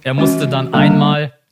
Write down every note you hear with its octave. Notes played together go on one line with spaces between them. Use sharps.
E3 G#3 C#4 F#4
D3 G3 A#3 D4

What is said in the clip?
Er musste dann einmal